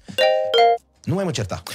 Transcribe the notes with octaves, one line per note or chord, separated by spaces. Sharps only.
C5 D#5 G5 F7
A#4 F5